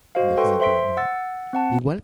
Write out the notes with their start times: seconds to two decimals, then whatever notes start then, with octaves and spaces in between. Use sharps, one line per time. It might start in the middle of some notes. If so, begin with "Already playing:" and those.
0.15 F#4 C5 D#5 F5
0.37 A4 B4 G5 C6 C#6
0.60 C5 E5 C6 B6 D7
0.97 F#5 E6 A6
1.53 C4 F#5 A5